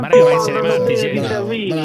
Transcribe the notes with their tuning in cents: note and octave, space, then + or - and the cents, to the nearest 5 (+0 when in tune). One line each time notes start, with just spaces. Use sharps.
B4 +15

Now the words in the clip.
Ma ragazzi, siete matti bene siete? di Salvini.